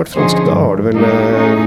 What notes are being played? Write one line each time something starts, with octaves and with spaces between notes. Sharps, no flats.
D3 F3 C#4 D#4 G#4 C5
G2
G#3 A#3 D#4 G4
A3 C#4 D#4 G#4